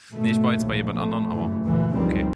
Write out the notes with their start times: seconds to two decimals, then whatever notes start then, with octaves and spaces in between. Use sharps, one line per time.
0.11 G#1 B2 A3
0.56 A#1 D#2
0.92 F2 A3
1.32 F#1 G2 E3 A3
1.63 D2 A#2 E3
1.93 C#2 G2 D#3 F3 G3 C4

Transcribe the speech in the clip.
Nee, ich war jetzt bei jemand anderen, aber okay.